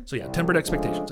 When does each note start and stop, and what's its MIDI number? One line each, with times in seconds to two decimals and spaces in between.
0.16 0.58 36
0.65 1.02 49
0.65 1.02 53
0.65 1.02 56
0.65 1.02 57
0.65 1.02 62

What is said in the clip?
So yeah, tempered expectations.